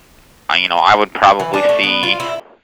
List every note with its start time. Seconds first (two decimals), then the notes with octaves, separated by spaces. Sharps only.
1.40 E3
1.54 D4
1.69 A3
1.83 B3
2.03 F4
2.20 E4